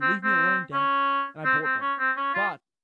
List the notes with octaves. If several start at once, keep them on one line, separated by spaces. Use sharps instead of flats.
C4
C4
C#4
C4
C4
C#4
C4
C#4
F4